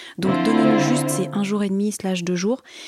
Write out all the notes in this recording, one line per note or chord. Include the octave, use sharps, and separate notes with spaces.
D3 C4 E4 F4 C5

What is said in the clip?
Donc donnez-nous juste ces un jour et demi slash deux jours